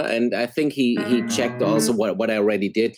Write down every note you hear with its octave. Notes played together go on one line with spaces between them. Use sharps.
G#3
A#2
G#2
B2
D#3
A3